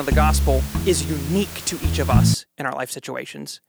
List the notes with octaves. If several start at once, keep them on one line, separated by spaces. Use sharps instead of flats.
C#2
E2
E2
A2 E3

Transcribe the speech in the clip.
of the gospel is unique to each of us in our life situations.